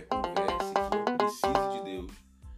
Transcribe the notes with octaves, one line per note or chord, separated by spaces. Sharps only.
C4
F3
G3
F3
G3
G3
G#3
B3
G#3
G3
G3